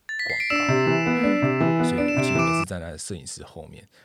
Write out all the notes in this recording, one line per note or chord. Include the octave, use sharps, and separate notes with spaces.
A6
B6
C7
D7
D4 E6 E7
C3
E3
B3
D4
C3
E3
B3
D4 D7
E7
C3 D7
E7
E3 D6 D7